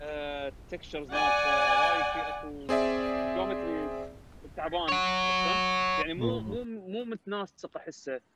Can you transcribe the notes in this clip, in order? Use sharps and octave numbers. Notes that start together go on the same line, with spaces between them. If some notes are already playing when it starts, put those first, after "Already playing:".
D5 F#5 G#5
C4 G#4 D5 E5
C#5 F#5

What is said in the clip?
textures ناقصة وايد في اكو geometry تعبان عرفت شلون؟ يعني مو مو مو متناسق أحسه